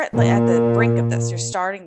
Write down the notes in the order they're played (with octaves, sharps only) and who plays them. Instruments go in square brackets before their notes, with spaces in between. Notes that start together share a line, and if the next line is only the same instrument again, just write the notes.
[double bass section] A#2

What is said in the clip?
at the, at the brink of this. You're starting